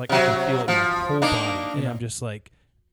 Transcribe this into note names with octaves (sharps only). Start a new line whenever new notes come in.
C3 F#3
F3
A#3 D4 D#4